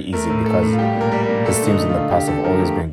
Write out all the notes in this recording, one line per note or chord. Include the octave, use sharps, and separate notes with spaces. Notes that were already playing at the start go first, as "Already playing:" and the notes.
A3 A#4
A2
A3 A4
A2
F4
G3 G4
A#2
A#4
G3
A#4
A#2
A3 A4
D3 D#4
A3
F4
D3
D3 G4
D3 A4
F3 A#4
A3 G4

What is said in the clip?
easy because his teams in the past have always been